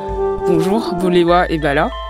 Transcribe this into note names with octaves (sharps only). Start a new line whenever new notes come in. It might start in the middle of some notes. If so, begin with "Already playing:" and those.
Already playing: G2 D3 G3
G4
G4
G4
F2 C3 E3 A3 C#4 F#4
E4
F4
D#4